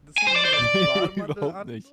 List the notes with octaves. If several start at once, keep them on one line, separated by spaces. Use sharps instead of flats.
G#5
C5
D5
C5
D5